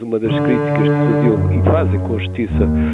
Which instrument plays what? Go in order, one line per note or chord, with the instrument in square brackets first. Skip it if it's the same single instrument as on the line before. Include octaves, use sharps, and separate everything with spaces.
[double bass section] D3
F#2
D#2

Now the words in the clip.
uma das críticas que se faziam e fazem com justiça